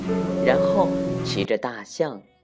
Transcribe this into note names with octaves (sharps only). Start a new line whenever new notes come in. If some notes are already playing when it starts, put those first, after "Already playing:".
Already playing: C#2 F#2
A4
E3
C#5
C#3 C#5
E3
B2